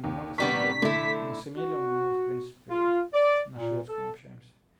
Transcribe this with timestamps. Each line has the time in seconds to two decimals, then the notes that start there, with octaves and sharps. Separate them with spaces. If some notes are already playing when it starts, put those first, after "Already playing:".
0.04 D#2
0.38 C3 D#3 G3 B3 D4 C#6 B6
0.82 D3 A3 E4
1.57 F#4
2.70 F4
3.13 D5
3.55 A#2
3.89 A4